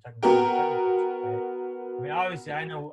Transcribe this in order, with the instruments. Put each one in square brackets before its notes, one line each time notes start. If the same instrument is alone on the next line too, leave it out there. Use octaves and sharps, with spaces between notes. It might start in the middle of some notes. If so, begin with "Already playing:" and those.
[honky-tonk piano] B3 F#4 A#4 G5